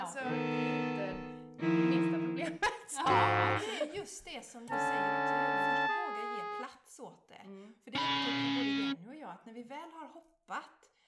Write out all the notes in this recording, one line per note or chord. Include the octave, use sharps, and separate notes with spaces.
D#3 B3 A4
D#3 F3 E4
F2 G#2 F#4
D3 C#4 A5
G#4
C#4 B5